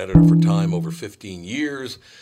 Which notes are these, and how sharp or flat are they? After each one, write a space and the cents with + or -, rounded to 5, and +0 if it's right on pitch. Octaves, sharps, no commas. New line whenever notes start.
E3 +0 D4 +0